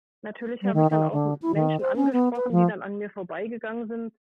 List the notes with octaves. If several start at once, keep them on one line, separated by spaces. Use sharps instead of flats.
G3
D#3
D#3
D3
E4
D#3
C5
C#4
B3
B4
F3